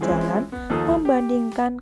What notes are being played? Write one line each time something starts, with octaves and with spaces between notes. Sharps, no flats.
E3 F3 G#3 C4 C#4 E4
B3
D#2 F3 D#4 A4 D#6
G4